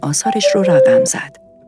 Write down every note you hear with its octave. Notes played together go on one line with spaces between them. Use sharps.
G5
D5
C5